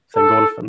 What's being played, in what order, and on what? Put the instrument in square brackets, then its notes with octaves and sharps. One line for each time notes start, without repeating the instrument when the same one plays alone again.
[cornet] A4